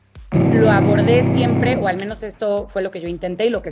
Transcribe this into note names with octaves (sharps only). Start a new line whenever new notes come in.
G#2 C3 E3 F#3